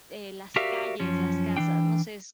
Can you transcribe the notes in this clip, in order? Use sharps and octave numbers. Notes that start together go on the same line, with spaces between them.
F#4 G4 A#4 D5 E5 F5
F#2 F3 C#4
E3 A#3 D4 G5